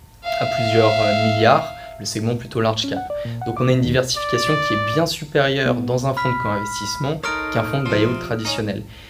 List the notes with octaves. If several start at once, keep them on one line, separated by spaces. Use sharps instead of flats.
E5 F5
C#4
F#5
D5
A#2
F#5
D6
C3
D#2
D5
B3
B5 F6 B6
D#4 A4 A#4 C#5 C6 D#6 F6 D7
C3 F3 C6
C#4 D#4 D#5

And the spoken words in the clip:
à plusieurs euh, milliards, le segment plutôt large cap. Donc on a une diversification qui est bien supérieure dans un fonds de co-investissement qu'un fonds de buyout traditionnel.